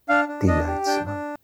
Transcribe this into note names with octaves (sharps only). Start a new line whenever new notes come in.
D4 F5
D4
D4 D#5
G4
D4 G5
D4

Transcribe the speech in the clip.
die leidsman,